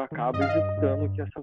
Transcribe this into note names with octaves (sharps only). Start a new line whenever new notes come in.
D#3
G2 D#5
F5
D#5
G2
G2
G2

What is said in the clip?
acabo executando o que essa